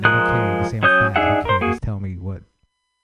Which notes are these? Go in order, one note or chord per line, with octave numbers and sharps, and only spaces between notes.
F3 G#3 A#4 D#6 F#6
F#3 C#4 C#5 D#6 G6
D4 D#4 G#4 E5 F#5
A#4 C5
A#3 F#4 G#4